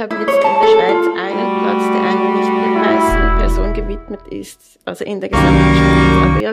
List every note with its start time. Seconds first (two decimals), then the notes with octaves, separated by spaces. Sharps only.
0.11 E4
0.28 C#5
0.44 A5
0.63 A4
0.89 F4
1.28 G3 A3 F#4
2.75 E4
3.10 E1
5.33 C2 F#2 D#3 G3 A#3 C#6